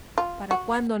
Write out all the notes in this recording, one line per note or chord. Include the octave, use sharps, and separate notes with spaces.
F4
F#4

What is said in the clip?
¿Para cuándo?